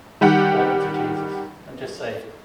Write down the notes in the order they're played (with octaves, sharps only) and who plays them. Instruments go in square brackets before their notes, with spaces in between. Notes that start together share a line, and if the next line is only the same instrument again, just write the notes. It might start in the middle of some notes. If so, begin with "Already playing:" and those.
[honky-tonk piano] D#3 G3 G4 F#5